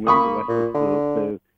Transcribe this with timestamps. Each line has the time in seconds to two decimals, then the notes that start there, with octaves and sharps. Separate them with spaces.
0.07 A#3 B5 C#6 D#6
0.48 A#2
0.74 D3